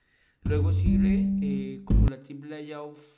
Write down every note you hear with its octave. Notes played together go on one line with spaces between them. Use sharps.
F#2
G3
G#1